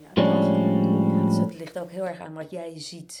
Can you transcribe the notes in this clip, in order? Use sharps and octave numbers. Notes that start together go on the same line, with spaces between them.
A2 F3 G3 G#3 C#4 D4